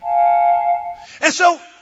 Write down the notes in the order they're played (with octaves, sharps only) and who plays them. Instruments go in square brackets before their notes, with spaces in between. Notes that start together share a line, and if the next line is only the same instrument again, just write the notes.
[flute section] F5 F#5 G#5 A5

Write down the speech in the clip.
And so